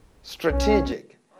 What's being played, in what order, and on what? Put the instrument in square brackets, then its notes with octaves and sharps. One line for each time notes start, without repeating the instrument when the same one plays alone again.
[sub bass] B1 [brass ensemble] C#4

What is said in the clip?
strategic,